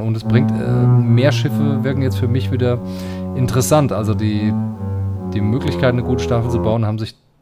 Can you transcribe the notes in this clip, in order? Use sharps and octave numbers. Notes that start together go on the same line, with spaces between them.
A2
B2
A#2
A2
G2
F#2
G2
A2
G2
F#2
F2
E2
F2